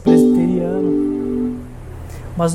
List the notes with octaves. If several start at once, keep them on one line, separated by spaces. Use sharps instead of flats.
B3 D4 G4 A4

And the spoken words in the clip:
presbiteriano. Mas